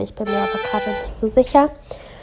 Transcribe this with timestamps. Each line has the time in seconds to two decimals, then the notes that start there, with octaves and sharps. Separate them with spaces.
0.26 A4 G5 A5
0.63 B4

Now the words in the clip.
Ich bin mir aber gerade nicht so sicher.